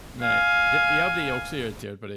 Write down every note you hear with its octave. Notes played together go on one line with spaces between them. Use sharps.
F5 G#5